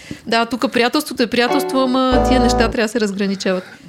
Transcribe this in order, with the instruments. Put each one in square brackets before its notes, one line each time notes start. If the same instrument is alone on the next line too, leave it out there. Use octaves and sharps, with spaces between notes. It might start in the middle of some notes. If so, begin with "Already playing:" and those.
[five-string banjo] F3 D4 F#4
[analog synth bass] A1 [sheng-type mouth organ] B3 [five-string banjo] D4 A#4 D5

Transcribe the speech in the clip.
да, тук приятелството е приятелство, ама тия неща трябва да се разграничават.